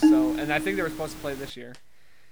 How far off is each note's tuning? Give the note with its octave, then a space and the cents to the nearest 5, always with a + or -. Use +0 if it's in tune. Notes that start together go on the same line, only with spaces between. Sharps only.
D#4 -5